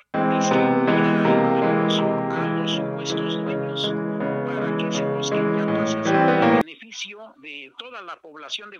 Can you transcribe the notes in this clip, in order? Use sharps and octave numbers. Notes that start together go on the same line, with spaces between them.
E3 G#3 C4
C4
C3 B3
E3 G#3 B3
C3 A#3
E3 G#3
C3
E3 G#3
C#3
E3 G#3
C#3
E3 G#3
C#3 B3
E3 G#3
C#3
E3 G#3
A2
E3 G3
C4
B3
A2 A#3